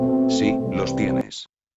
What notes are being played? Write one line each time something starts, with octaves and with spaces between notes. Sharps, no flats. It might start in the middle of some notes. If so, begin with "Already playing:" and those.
Already playing: B2 A3 C4
C2 C3 E3 G3 C4